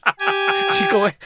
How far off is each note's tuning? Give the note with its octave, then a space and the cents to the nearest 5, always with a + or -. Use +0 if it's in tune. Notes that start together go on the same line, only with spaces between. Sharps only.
G4 +0 G#5 +0